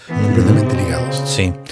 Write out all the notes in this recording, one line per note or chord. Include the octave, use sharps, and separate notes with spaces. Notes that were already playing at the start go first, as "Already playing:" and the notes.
E3 B3
D3
C3
B2 C4
C3
C3
B2
A#2
B2
C#3